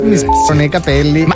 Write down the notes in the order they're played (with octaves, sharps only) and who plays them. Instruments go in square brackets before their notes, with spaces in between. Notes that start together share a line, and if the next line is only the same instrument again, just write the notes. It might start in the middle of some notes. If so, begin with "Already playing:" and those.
Already playing: [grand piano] C#4 G#4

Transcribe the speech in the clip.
Mi sb- nei capelli.